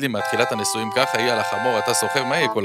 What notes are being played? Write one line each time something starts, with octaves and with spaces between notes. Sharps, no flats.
C5 E5 G5 G#5
G4 B5
C5 F5 G5 A5
A3 E4